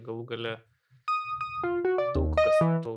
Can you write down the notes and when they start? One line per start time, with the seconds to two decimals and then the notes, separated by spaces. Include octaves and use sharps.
1.08 D#6
1.41 D#6
1.63 F4
1.85 F#4
1.98 D5
2.15 D#2
2.37 D#5
2.61 E3